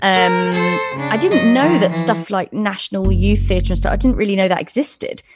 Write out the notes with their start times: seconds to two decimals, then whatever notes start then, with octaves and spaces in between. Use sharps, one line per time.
0.13 A#4
0.54 A4 C5
0.96 C#3 D4
1.29 F#3 D#5
1.61 D#3 F3
1.91 E3
3.05 F#1 A3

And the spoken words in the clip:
Um I didn't know that stuff like National Youth Theatre and stuff. I didn't really know that existed.